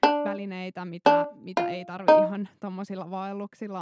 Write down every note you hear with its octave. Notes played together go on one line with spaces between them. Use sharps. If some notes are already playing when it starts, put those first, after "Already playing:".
D4
D4
F4
D#4